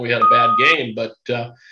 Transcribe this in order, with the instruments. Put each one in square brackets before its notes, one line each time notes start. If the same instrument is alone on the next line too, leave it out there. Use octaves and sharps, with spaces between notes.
[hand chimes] D#6